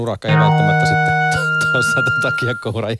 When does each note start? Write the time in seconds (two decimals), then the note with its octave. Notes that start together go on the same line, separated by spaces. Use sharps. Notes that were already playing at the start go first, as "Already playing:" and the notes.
0.29 D#3 F#5
1.35 F6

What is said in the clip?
urakka ei välttämättä sitten tuossa tota kiekkouran